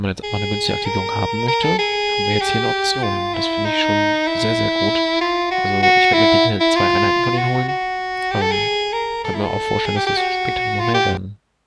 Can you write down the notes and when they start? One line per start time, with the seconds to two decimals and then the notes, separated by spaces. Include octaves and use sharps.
0.23 G#4
0.85 A#4
1.48 A#4
1.63 A4
1.79 G#4
2.41 G4
3.03 F4
3.34 E4
3.65 D#4
4.27 E4
5.21 F4
5.51 F#4
5.82 F#4
6.13 E4
6.60 E4
6.76 F4
7.38 F#4
7.68 F#4
8.31 G4
8.41 A4
8.52 G#4
8.93 A#4
9.24 A4
9.34 E4
9.45 A4
9.86 G#4
9.96 G4
10.06 G4
10.17 F#4
10.80 F4
10.94 G4